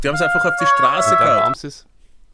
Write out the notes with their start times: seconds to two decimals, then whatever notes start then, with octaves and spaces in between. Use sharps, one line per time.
0.14 F5
0.60 C#5
0.96 E5